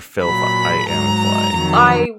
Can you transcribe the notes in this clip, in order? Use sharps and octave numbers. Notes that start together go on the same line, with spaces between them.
A#2 F#3 B5
G#2 F#3 A#5
F2 D#3 F#3